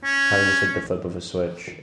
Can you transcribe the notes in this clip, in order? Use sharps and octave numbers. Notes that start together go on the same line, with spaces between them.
C#4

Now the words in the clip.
kind of just like the flip of a switch.